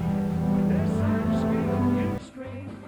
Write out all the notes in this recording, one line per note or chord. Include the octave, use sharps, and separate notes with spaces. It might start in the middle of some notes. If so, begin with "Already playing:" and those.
Already playing: E2 B2 G3
E2 B2 G3
G2 A3
E2 C3
G2 B3